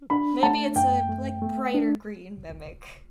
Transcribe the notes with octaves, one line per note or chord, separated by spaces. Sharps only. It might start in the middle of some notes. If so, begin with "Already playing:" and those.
D4 B5
A3 A5
F#2 G5
A3
A3
D4